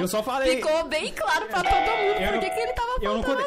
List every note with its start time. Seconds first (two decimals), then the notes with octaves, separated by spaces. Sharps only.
1.65 E3 F4 E5 F#5 G5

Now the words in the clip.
Eu só falei. Ficou bem claro pra todo mundo Eu por que, que ele tava Eu não faltando